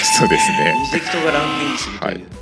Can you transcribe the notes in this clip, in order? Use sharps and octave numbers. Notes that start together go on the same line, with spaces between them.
A5
C#5 F#5
C4 D#4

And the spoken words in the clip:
そうですね。リジェクトがランクインするという、はい、